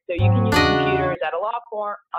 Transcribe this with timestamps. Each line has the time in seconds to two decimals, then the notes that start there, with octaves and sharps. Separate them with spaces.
0.18 G#2 F#3 C4
0.52 E2 C#3 D4 F#4 D5 D#5